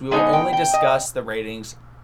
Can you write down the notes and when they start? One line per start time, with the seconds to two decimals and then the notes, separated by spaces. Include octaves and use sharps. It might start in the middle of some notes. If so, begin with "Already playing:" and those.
0.11 D3 G#3 B3 D#4 G#5
0.33 G5
0.53 G5
0.74 D#5